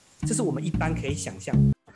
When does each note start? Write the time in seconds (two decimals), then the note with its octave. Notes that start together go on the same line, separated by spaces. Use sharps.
0.23 D#3
0.74 A#1
1.08 F#2
1.53 C#2